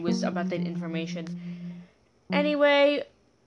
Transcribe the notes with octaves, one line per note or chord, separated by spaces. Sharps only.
F#3 A#3
F#3
F3
F#3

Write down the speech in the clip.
was about that information. Anyway,